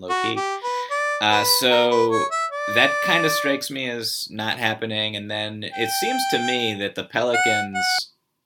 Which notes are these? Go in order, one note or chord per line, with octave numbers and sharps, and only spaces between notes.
F#4
G4
B4
D5
B4
A#4
B4
C#5
E5
D5
G5
F#5
F#5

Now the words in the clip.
low key. Uh, so that kind of strikes me as not happening. And then it seems to me that the Pelicans